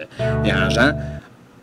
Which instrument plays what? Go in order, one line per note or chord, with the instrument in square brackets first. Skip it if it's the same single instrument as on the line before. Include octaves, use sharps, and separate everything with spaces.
[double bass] D2 [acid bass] B2 [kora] A3 F#4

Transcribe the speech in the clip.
dérangeant.